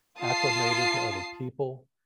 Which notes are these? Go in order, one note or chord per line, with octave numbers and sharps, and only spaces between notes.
F4 A5 D#6 C7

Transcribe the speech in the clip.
acclimated to other people